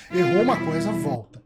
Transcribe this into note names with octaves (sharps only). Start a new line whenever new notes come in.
E2 B2 G3 F4
E4